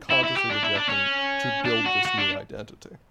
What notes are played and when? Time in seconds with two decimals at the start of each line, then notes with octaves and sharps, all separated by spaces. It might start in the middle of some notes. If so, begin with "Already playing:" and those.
0.10 E4
0.24 E4
0.36 G4
0.50 D4
0.63 E4
0.75 D4
0.89 C#4
1.66 D4
1.86 F#4
2.05 F#4
2.18 D4